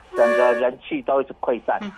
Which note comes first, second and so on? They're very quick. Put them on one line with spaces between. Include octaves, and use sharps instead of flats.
F#4 D5 C#5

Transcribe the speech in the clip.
整个人气都一直溃散